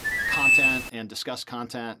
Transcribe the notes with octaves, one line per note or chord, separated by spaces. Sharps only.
A6
B6
G#6
A#6
E7